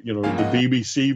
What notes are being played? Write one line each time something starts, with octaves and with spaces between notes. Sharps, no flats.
C#2 C#3 F3 A#3 F5 G#5
D#5 F#5